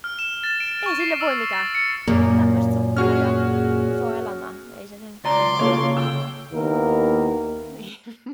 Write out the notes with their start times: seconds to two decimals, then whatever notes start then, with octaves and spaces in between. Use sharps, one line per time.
0.04 F6
0.19 E7
0.44 A6
0.60 D7
0.86 C#6
1.00 C7
1.21 E6
1.53 A6
1.75 C#7
2.08 F#2 A#2 A#3
2.96 C#4 F#4 G#4 F6
5.24 C#2 D5 A#5 C6 D6
5.59 C#3 A#3 F4 A4 C#5
5.97 G5 E6
6.52 D#2 A#3 B3 E4 A#4